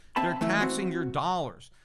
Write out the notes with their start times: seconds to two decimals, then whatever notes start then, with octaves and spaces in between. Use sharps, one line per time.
0.16 C4 E5 A5 B5
0.41 E3 A3 E4
0.60 C4 F#4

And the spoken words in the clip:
they're taxing your dollars.